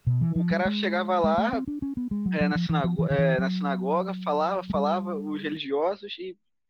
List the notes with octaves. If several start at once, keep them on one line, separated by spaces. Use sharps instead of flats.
B2
E3
F3
G3
G#3
G#3
A3
C4
D4
C#4
B3
G#3
F#3
F#3
F3
E3
F3
E3
D#3
E3
F#3
G#3
G3